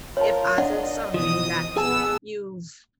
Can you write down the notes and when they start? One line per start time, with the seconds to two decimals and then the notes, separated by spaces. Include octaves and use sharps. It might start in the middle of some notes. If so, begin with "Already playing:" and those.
0.17 F4 A#4 C#5 A5
0.58 D4 D#5 F#5
1.14 B2 E3 F3 D#6
1.77 B3 G#4 G#5 A5 E6